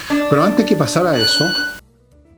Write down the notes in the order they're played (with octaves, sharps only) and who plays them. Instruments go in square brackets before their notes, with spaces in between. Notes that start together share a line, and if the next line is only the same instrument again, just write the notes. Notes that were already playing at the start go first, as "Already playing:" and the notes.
[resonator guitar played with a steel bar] D4
[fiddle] F#6